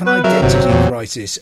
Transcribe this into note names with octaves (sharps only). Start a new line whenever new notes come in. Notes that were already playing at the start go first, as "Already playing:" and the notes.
B3 B4
F2 C#3 F#3 A#4 E5
G1 C3 F#3 C4
E2 A#2